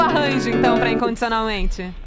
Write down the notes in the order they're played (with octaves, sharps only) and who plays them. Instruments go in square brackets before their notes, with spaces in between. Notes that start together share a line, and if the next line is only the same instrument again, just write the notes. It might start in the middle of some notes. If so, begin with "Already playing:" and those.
Already playing: [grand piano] B2 F#3 A#3
[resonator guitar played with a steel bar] C#3
D3
C#3
[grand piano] B2 F#3 A#3 [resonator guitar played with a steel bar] D3
[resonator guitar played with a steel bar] E3
D3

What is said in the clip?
arranjo, então, pra Incondicionalmente.